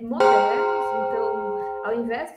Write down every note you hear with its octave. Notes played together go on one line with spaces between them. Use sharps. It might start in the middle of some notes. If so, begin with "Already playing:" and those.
G#4 C5 G5 A#5 C6 F6